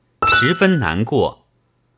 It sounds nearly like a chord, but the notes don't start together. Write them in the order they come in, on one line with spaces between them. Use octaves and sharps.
E6 E7 F#6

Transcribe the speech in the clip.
十分难过。